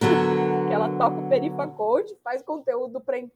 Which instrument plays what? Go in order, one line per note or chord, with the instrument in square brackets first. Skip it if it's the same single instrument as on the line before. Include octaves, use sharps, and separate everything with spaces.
[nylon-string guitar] D3 F#3 B3 A#4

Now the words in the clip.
que ela toca o Perifa Code, faz conteúdo